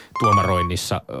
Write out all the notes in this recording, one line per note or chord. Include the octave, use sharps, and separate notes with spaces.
C6
D6
C#6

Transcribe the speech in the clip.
tuomaroinnissa